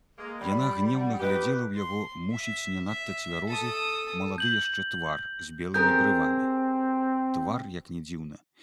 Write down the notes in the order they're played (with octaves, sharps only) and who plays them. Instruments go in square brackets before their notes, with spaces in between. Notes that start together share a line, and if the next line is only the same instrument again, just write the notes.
[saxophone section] G#3 A#3
[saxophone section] G3 [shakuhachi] B5
[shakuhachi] F#5
[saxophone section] A#2 D#4 G4 [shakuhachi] B4
[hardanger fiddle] C6
E5
E5
A4 D#6
[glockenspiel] G6 F#7
[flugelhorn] C4 [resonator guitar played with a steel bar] G4 G#4 A#4 [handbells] G6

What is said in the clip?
Яна гневна глядзела ў яго мусіць не надта цвярозы малады яшчэ твар з белымі брывамі. Твар, як не дзіўна,